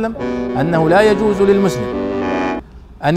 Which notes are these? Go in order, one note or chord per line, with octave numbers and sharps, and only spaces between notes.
C#4
B2 G3 B3
G3 B3
B2
C#4
B3
B2 A3
G3 B3
C#3
B2
G2 B3 D4
B3 D4
F#2
C#4 E4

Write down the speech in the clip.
وسلم أنه لا يجوز للمسلم أن